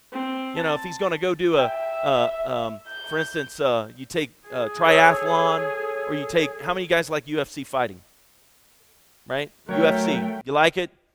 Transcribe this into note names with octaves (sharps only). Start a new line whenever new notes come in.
C4
A5
E5 G5
G6
G#4
A4 C#5
F#3 A3 A#4 C#5 G5